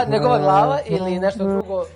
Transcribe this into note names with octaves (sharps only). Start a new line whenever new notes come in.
C#3
D3
E3
F#3
A#3
G3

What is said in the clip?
li njegova glava ili nešto drugo.